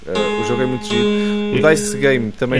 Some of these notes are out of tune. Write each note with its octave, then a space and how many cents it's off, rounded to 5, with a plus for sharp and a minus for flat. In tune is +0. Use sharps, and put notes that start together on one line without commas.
G#3 +20
G#3 +0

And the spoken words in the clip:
Eh, o jogo é muito giro. O É. Dice Game também É.